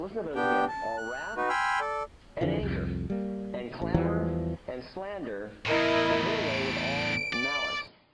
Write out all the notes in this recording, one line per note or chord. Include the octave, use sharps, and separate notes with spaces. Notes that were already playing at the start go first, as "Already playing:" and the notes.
B3 D4 G4 G5
A5
F#6
D#4 F#4 B4
G5 G#5 B5 C6 E6 F6
A4 D5
F2 D3 E3 F3
C2 F2
G3 A#3
A1
E2 E3 F3 G3
E2 A2 E4 A#4 D#5
D7
D5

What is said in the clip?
Listen to those again. All wrath and anger and clamor and slander be put away with all malice.